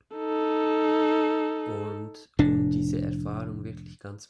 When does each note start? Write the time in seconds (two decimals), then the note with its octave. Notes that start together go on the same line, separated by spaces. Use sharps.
0.16 D#4 A4
2.39 F1 A2 D4